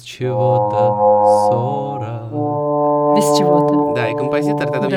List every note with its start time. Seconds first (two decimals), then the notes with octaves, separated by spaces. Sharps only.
0.22 G#2
2.33 D3
3.72 D3
4.43 D3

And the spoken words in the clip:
чего-то сорок. Без чего-то. Да, и композитор, тогда Да.